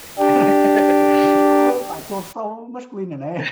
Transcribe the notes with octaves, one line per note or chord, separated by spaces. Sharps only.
D4 G4